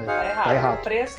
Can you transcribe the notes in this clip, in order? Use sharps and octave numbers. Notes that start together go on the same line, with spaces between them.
D#4 F#4 G#4 C5 F5
C5 F6
F4 G4 G#4 A#4 D5 E5
G#4 E5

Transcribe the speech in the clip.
É, tá errado. tá errado. O preço